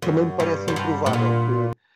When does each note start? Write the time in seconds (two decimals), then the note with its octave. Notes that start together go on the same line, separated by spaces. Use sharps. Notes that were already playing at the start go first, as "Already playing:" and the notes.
0.02 F#2
0.40 G2
0.68 F#2
0.76 G2
1.06 A2
1.13 A#2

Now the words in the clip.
Também me parece improvável que